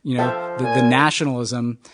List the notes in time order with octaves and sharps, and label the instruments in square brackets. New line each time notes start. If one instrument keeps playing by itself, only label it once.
[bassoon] F3 [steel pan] A4 E5 A5 [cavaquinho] C5 F5 G5
[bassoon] A#2 [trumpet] G#5